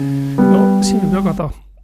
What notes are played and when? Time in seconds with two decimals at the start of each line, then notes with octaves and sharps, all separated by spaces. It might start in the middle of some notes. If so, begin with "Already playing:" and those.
Already playing: C#3
0.38 G3 B3
0.81 G3